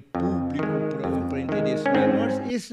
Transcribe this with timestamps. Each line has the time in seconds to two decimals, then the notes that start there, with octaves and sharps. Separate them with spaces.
0.15 F2
0.59 D#3 G#3
1.04 F2
1.49 D#3 G#3
1.86 C#4
1.94 G#2 C4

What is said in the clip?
público para interesses menores, esse